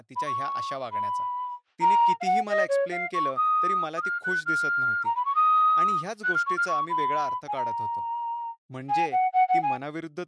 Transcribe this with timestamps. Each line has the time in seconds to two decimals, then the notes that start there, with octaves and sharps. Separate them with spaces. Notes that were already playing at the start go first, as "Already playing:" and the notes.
0.16 B5
0.25 C#6
0.92 B5
1.81 A#5
2.20 F5
2.25 F#5
2.47 D#5
2.68 C#5
2.91 F5
3.13 C#6
3.36 D#6
3.96 D#6
4.02 F6
4.23 F#6
4.46 F6
5.04 A#5
5.15 B5
5.25 C#6
5.35 D#6
6.23 F#6
6.34 F6
6.46 C#6
6.57 F6
6.68 C#6
6.89 B5
7.48 G#5
7.56 A#5
8.89 G#5
9.11 F#5
9.33 F#5
9.48 F#5
9.62 G#5